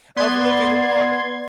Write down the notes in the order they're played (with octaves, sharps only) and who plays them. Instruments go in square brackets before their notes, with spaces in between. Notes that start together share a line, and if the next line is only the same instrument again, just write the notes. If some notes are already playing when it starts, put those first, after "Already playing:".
[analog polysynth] B3 C6 G#6 [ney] D5